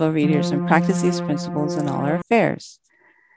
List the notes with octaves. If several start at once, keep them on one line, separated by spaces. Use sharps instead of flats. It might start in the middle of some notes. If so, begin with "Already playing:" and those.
F3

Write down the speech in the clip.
overeaters and practice these principles in all our affairs.